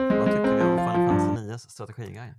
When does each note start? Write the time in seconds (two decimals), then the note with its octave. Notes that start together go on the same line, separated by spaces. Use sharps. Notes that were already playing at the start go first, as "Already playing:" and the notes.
Already playing: C4
0.10 G#3
0.26 G#3
0.44 C4
0.60 F3
0.78 F4
0.94 F3
1.10 G2